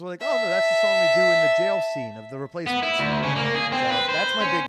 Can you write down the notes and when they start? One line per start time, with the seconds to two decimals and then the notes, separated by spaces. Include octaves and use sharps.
0.21 E5 A5
2.67 B3
2.83 E4
3.00 D2
3.23 C#3
3.36 A#3
3.55 G#4
3.72 C4
3.90 B4
4.09 C5
4.41 C#4